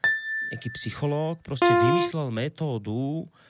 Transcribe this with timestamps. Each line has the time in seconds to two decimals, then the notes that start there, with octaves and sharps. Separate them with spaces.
0.04 A6
1.62 F4